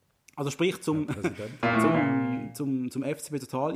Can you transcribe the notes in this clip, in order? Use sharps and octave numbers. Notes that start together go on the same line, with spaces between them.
A#2
A2
E3
A#2